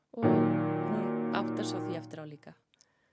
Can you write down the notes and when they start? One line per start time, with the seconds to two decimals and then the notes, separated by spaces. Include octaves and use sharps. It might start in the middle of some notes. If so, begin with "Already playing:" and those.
0.23 A#2 D#3 F#3